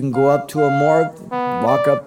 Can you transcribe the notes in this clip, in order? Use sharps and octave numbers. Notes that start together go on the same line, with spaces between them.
F5
F5
B3
D5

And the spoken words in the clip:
can go up to a morgue, walk up